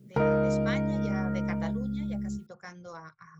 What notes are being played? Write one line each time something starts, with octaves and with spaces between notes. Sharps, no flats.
C#2 D#4 A#4